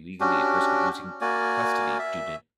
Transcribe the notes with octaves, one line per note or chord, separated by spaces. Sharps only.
C#4 D4 F#4 G4
A#3 F#4 D5 G#5
E5